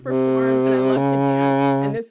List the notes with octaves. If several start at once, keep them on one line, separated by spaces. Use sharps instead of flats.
C3
C#3